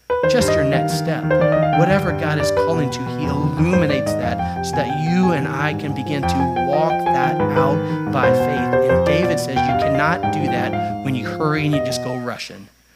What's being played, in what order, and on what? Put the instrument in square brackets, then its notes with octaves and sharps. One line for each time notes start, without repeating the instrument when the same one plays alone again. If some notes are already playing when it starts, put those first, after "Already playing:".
[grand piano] B4
D#3 C5
G2
D#5
G2
D#3 F5
D#3
D#3
D#3
C5
D#3 D5
D#3 D#5
F5
D3 G5
G2
G2
D#3
G2 D5
G2 B4
B2
B2
B2
F2
D#3
F2
G#2 C5
D#3 D5
G#2 D#5
F2 F5
F2 G5
C3 G5
B2 G#5
B2 G5
B2 G5
G2 G#5
D#3
G2
G#2
G#2
F3
F2 G5
F3 G#5
F3 G5
F3 D#5
F3 G5
F3 G#5
D#3 G5
G#2 B4
D#3 B4
D#3
D#3
G#2
B2 C5
B2
B2
C3 C5
F2 C5
F3 D5
B2 D5
B2
B2 G5
G2 F5
D#5
G2
F5
G2
G#2 G5
F3
G5
G#2
G#2 F5
G#2
G#2
F3
D3
G2
B2 D#5
B2